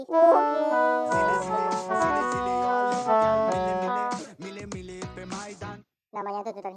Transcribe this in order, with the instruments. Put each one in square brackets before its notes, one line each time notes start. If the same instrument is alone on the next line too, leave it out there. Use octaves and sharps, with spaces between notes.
[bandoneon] E4
[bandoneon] D4 [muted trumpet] A4
[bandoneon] B3 [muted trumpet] B4
[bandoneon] F#3 [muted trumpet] B4
[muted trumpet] A4
[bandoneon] A3 [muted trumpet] F#4
[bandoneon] B3 E4
D4
B3
[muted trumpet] B4
[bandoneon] A3 [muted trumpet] A4
[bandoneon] F#3
[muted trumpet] B3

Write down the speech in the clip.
Oke. Zile zile zile zile yo gel mile mile mile mile pe maydan Namanya tuntutan